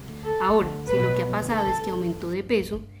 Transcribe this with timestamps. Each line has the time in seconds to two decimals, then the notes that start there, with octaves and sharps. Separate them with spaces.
0.23 A4
0.87 B2 F#3 B4
1.51 A4